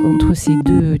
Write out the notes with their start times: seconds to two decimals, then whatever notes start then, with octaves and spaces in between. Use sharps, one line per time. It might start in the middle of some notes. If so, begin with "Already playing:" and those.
Already playing: D#4
0.47 D4
0.66 C#4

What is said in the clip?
entre ces deux